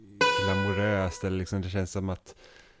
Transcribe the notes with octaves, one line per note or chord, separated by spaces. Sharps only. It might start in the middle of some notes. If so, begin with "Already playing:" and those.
B4